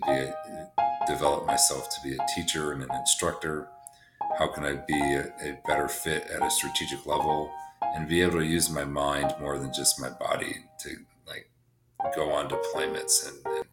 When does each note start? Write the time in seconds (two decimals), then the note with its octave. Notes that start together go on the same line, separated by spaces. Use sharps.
0.02 G#5
0.08 D#5 G5
0.78 F5 G#5
1.01 F5 G#5
1.25 G5 A#5
1.48 F5 G#5
2.19 F5 G#5
2.89 F5 G#5
4.21 G#5
4.30 D#5 G5
4.92 G5
5.01 F5 G#5
5.65 A#5
5.71 F5 G#5
6.41 G5 A#5
7.12 A#5
7.20 G#5
7.28 G5 A#5
7.82 F5 G#5
9.23 D#5 G5
12.00 G5
12.04 C#5 F5
12.28 C5 D#5
12.52 A#4 C#5
12.75 G4 A#4
13.45 G4 A#4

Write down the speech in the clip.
be a, develop myself to be a teacher and an instructor? How can I be a, a better fit at a strategic level and be able to use my mind more than just my body to like go on deployments and, and